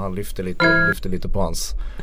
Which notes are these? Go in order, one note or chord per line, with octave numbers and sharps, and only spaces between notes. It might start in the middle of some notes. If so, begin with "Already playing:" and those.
E3 E4 E5 F6 G#6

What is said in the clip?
han lyfter lite, lyfter lite på hans